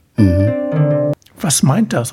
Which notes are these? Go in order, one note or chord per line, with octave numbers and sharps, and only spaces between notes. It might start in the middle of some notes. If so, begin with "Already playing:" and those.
D4
D4
C4
D3 D#3
C3